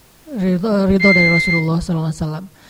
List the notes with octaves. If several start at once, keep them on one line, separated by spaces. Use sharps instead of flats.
C7